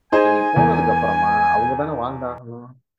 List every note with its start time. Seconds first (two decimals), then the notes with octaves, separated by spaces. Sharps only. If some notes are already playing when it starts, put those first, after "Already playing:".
0.12 D#4 G#4 C5 G#5
0.56 E2